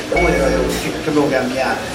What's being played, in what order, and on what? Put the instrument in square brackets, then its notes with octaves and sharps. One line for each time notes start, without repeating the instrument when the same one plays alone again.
[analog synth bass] A1 [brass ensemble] F3 D4 A4 [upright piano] F5 C#7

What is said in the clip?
Então eu, eu fico aqui a minha,